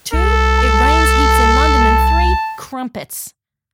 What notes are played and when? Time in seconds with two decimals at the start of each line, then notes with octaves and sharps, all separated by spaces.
0.14 C2 A4
0.58 A5